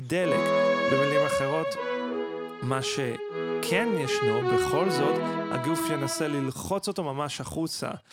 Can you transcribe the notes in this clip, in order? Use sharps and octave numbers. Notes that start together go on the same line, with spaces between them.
E3 G#3 B3 C#5
E3 B3 B4
G#4
E3 B3 G#4
A#4
G#4
F#4
E3 G#3 B3 F#4
E4